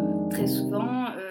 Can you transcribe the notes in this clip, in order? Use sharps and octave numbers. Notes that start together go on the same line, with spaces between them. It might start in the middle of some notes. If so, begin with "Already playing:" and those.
Already playing: F2 D#3 G#3 D4
C3 D#3 G3